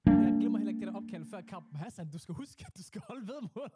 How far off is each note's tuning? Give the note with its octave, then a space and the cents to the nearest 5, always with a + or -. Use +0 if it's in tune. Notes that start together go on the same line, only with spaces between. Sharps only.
G3 +0 A#3 -40 D4 -20